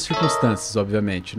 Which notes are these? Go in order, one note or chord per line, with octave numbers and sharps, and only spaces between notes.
A4 A#4 C#5 D#5 E5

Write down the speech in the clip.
circunstâncias, obviamente,